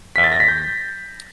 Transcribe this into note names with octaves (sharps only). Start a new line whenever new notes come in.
B6
A6
A#6
B6
G6